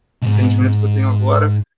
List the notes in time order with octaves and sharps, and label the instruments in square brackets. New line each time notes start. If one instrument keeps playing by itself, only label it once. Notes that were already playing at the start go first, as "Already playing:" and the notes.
[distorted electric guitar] B1 G#2